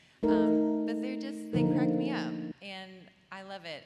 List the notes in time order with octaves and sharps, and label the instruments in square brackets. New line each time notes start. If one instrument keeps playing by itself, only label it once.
[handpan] A3 D#4 A#4
D3 F3 A#3 D#4 A#4